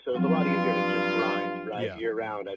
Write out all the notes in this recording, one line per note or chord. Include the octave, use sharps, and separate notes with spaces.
G2 F3 F#3 C4 F4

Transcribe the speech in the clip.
so it was a lot easier to just grind, right, Yeah. year round. I